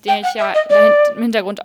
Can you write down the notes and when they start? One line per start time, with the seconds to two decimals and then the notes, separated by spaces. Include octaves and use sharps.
0.08 G5
0.23 F#5
0.39 E5
0.55 D#5
0.70 D5